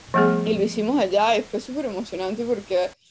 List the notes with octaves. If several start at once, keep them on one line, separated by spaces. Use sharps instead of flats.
F3 G3 A3 B3 G#4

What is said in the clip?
Y lo hicimos allá y fue súper emocionante porque